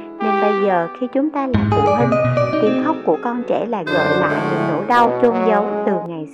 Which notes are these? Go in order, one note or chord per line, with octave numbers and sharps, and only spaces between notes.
G4
G#2
G#4
D5
C3
D#5
B2
D5
D#4
C4
F#2 D3 D4 C5
A2 D3 G#3 A3
B2
F#3
G#3